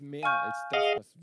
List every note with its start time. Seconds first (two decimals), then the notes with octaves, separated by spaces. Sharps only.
0.23 F5 G#5 C#6 F6 G6
0.73 G#4 D#5 F5 F#5